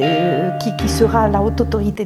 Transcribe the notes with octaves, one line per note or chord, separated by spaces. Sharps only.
D3 D#5 F5
D#2 D3 A#3 C#4